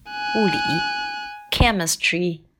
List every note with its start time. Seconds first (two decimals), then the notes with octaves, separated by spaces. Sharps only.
0.11 G#5 F#6